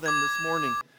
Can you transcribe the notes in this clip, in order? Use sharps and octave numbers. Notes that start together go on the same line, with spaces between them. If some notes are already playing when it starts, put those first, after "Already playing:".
D6 G#6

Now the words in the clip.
them this morning,